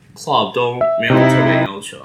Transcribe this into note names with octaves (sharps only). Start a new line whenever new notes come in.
E5
C3 D#4 E4